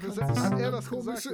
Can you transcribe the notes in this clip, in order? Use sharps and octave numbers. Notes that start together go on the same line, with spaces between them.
C#3
A#2
B3
G3
C3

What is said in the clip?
kann das- sich hat er an komische,